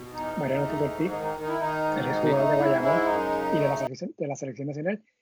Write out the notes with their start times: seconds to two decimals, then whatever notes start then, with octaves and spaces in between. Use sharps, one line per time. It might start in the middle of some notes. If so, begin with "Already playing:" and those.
Already playing: B2
0.13 E2 D#4
0.37 E2
0.62 A3
0.87 G#2
1.11 D#3 D#4
1.22 D#4
1.35 D#3
1.42 D#4
1.48 E4
1.59 D#3 D#4
1.84 G#2
2.08 B2
2.33 A3
2.57 G#2 E4
2.81 G#3 E4
3.06 F#2 D#4
3.30 C#3
3.55 A3